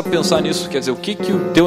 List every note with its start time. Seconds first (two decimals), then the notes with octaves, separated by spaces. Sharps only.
0.05 F#3
0.14 F3
0.24 F#3
0.33 F3
1.20 F#3
1.33 F3